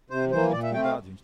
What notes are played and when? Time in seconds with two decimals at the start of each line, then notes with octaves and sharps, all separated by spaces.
0.10 C3 C5
0.31 E3 A#3 C5
0.52 A#2 D5
0.63 E5
0.73 A3 C4 G5
0.84 F5